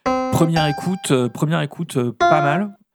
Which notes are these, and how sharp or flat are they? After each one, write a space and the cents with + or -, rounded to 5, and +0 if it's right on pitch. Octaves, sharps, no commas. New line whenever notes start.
C4 -20
G5 +15
F4 -10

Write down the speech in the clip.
Première écoute, euh, première écoute, pas mal.